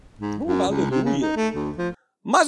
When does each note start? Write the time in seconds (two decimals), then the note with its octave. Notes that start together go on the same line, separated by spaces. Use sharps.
0.19 G#2
0.45 F#2
0.68 C#2
0.90 C3
1.05 C#3
1.21 D#4
1.36 A3
1.54 D2
1.78 F3